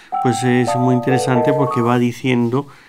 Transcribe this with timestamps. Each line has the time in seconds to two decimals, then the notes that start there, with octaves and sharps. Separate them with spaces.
0.12 F#5 G5 E6
0.67 D5 F5 A5 D#6
1.08 A4 B4 F5 F#5
1.34 A4 A#4 D#5 A5
1.67 C#6 D#6